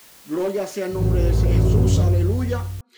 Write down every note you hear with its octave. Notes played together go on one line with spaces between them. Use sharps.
A1 F#2